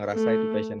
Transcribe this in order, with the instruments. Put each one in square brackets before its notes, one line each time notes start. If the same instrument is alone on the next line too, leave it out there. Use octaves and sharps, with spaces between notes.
[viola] A3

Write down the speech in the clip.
ngerasa itu passion